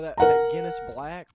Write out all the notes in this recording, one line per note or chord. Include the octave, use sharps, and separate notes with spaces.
A#4 F#5 A#5